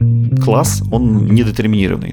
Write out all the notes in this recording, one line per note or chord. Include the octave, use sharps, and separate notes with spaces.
A#2
C3
G1
C2
A2